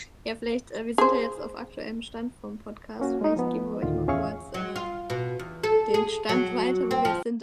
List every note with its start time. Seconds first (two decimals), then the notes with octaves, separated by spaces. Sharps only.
0.98 G#4 C5
3.00 A#3 C#4 F#4
3.21 G#3 D#4
3.36 F3 B3
3.82 D2 A2 D3 D#3 F4
4.08 E2 C#4 G#4 E5 F5 C#6
4.54 F#3
4.76 F4
5.10 B2
5.39 E2
5.63 A4
5.94 G#4
6.29 F#3
6.91 C4
7.05 F3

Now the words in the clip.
ja, vielleicht, äh, wir sind ja jetzt auf aktuellem Stand vom Podcast. Vielleicht geben wir euch mal kurz äh, den Stand weiter, wo wir jetzt sind.